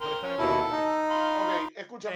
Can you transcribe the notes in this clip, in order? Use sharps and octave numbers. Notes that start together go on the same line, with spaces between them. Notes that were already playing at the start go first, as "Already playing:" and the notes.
A#4 G5 C6
C#4
D#2 B2 E4 A5 E6
D#4
F5 B5 C6